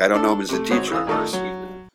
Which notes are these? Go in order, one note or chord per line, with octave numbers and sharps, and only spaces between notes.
D4 A4
C3 A3
G#1 G#2 C4 F#4 C#5 D#6
E3 F5 D#6 E6
A#2 D#3 A3 D#4 A4
F#3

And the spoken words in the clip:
I don't know him as a teacher. Very, very sweet man.